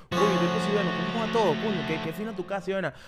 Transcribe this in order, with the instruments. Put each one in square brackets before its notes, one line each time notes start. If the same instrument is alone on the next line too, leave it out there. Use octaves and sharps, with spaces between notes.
[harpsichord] F3 C#4 [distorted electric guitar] A3 F#4